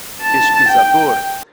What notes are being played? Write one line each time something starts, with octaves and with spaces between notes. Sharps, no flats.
A5
G5